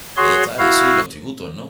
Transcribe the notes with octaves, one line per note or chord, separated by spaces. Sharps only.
F#4 G#4 C#5 C6
E4 F#4 F5